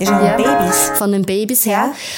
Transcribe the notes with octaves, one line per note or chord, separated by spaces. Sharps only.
C#3 G#3 F5
C#3 D#4 G#5
G#4 A4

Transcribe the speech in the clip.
Ja, schon ja, Babys. Von den Babys her.